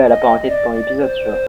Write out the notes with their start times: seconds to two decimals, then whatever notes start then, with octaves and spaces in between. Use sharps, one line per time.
0.08 D#5
0.47 D5
0.73 D5
1.00 C5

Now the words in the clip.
à la parenté dans l'épisode, tu vois.